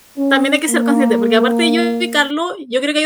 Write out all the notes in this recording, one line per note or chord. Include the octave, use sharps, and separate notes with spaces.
C#4
A#3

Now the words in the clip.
también hay que ser consciente, porque aparte de yo y Carlos, yo creo que hay